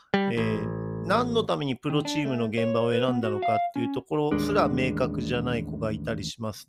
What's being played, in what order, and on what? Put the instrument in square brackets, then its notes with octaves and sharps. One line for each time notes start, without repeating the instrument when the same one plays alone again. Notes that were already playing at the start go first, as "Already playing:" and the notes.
[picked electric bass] G3
A1
[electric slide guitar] D#3
D4
A3
C#5
B4
B3
F#4
F5
C#4
[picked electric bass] A1 D#2 G#3 D4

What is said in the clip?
えー何のためにプロチームの現場を選んだのかっていうところすら明確じゃない子がいたりします。